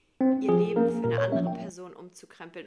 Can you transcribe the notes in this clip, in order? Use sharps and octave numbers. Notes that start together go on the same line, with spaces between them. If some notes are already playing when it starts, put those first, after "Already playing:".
C4
F3 G#4
A#3 C#4 A#4
A#2 A#4
C#5
F3 A#3 C#4 E5
G5